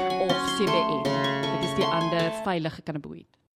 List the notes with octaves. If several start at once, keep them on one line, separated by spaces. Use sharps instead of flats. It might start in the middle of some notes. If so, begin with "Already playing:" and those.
Already playing: F#3 C#4 C#5 F#5
G#5
C#4 C6
C6
A3 C6
C#3 C6
C#6
A3 C#6
C#6
A3 C6
G#5
A3 A5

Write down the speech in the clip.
of CBN. Dit is die ander veilige cannabinoid.